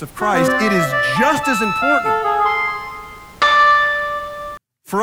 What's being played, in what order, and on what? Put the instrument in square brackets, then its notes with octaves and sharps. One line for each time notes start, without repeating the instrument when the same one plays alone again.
[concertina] F#4
C4
D5
E5
E5
D5
A5
E6
F5
A4
G#4
C6
[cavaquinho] D5 D6